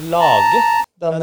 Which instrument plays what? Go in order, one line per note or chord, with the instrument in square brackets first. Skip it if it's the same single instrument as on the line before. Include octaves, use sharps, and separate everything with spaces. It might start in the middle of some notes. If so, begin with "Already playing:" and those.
[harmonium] A5 A#5